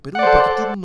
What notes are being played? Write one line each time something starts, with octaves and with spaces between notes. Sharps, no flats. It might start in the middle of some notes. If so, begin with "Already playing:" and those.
A4 C5 D5 F#5